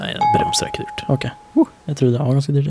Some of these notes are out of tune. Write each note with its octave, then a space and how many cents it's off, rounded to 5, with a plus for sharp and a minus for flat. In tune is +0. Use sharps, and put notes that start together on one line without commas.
G#5 +15